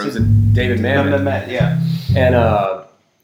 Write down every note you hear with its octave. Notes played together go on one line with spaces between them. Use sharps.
A1 D2 G#2 A#3
G2
C3 E3
F#2 A#2 C#3 F#3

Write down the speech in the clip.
It was it David Mamet, Mem- yeah. and uh,